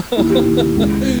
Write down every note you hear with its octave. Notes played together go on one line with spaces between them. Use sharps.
D#2 E4
G4
D#3 E4
C#2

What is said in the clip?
嗯嗯嗯，